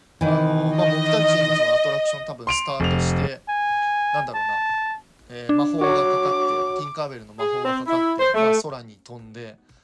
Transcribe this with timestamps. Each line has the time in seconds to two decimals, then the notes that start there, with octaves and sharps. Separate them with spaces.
0.21 D#3 E3
0.77 D#5
2.47 C6 D7 F7
2.80 F1 F7
3.49 G#5
4.34 A5
5.49 D4
5.81 F#4 C#5 D6
7.39 G#4
7.63 C4
7.87 E4
8.19 C5
8.34 A3